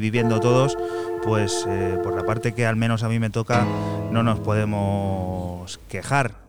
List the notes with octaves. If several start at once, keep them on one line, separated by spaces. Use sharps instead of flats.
F4 A4
E2 G#2 B4